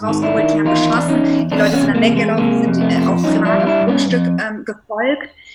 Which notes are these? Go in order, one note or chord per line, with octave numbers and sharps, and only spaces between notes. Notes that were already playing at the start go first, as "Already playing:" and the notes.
Already playing: G#2
D#3
D4 E4
D#3
E2 D#4 F4
E2 D4
C#4 D#4
E2
E2 C4 D4
B3 C#4
C3
G#3 A#3
E2
G#3
C3 G#3 A#3
F2
A3 B3
F3
G2 C#4 D#4
D4 E4
G3
F4
D4 E4
G2
B3 C#4
F2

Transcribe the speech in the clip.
rausgeholt, die haben geschossen, die Leute sind dann weggelaufen, die sind äh, auf privates Grundstück ähm, gefolgt.